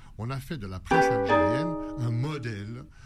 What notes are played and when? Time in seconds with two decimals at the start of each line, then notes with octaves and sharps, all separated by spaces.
0.91 C#4 G4 B4
1.28 D#4 G#4 D5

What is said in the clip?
on a fait de la presse algérienne un modèle.